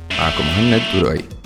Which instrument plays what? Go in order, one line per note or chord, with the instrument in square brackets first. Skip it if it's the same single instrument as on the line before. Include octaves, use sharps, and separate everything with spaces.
[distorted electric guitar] F#2 A3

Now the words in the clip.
معكم مهند ولؤي.